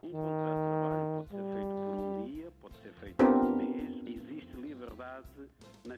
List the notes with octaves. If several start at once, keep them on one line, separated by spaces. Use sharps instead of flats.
D#3
G3
B3 C4 D4 F4 G4 A#4